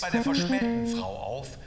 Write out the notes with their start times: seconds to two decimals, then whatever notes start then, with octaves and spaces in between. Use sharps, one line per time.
0.14 A#3
0.25 C#4
0.37 F3
0.49 C4
0.61 A#3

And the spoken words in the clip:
bei der verschmähten Frau auf